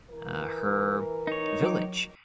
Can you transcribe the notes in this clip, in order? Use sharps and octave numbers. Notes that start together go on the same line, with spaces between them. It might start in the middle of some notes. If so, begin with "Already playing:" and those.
E3 A#4
D#4 C#5
F#3 G5 D6